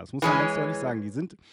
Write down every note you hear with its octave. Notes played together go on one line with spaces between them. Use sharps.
E3 G#3 C#4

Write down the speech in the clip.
Das muss man ganz deutlich sagen. Die sind,